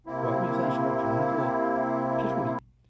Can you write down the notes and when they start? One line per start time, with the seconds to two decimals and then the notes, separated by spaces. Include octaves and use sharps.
0.06 C3 A#3 C4 E4